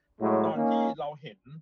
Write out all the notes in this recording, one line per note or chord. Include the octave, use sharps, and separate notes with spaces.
A2 F#3 G#3
A#3 C#4 D#4